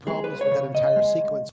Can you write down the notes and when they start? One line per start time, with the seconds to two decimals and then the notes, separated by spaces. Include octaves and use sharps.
0.07 G#3 G#4
0.24 B4
0.30 C#2
0.41 C#5
0.51 C#3
0.74 C#2 D#5
0.96 G#3
1.18 C#2